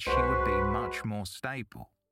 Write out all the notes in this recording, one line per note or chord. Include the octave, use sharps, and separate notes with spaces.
C2 G#3 F#4 B4 C5 C6 C#6